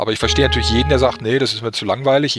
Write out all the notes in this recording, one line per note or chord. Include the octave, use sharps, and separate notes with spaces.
D#2 G#4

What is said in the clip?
Aber ich verstehe natürlich jeden, der sagt, nee, das ist mir zu langweilig.